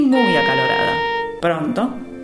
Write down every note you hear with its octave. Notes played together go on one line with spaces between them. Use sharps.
A#4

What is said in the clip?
muy acalorada. Pronto,